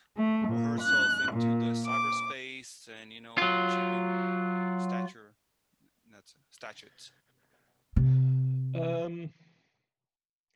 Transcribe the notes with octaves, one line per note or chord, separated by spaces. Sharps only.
A3
A#2
F#6
A#2
D6
F#3 F4
C3